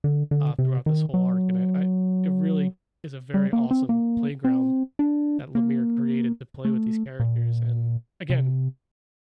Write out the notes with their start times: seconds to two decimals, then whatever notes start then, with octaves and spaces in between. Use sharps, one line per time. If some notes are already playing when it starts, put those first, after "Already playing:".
0.04 D3
0.31 D3
0.59 C3
0.86 D#3
1.14 F#3
3.34 G3
3.53 A#3
3.71 C4
3.89 A#3
4.44 C4
4.99 D4
5.55 A#3
6.65 A3
7.20 A#2
8.30 C3